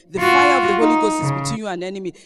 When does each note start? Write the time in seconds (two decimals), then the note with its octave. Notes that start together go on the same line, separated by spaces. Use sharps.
0.19 F4 F#4
0.79 D#4
1.21 C#3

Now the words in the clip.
The fire of the Holy Ghost is between you and the enemy.